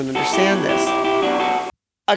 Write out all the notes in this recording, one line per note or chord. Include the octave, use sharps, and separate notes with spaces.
B1 F#4 A4
E4 G4
B2 F#3
E4 G4
B1 E4 G4
E4 G4
B2 F#3 D4 F#4
F#4 A4